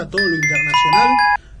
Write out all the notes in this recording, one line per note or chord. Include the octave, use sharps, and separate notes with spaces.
A6
C7
D#7
B5
G#5
G#6